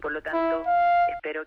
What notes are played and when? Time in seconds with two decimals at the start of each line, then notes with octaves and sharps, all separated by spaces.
0.33 E4
0.66 F5